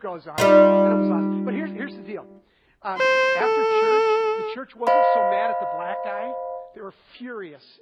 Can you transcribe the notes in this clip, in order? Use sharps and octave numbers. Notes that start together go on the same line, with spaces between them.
G3 D#4 F4
C5
A4
C5 D#5 F5 B5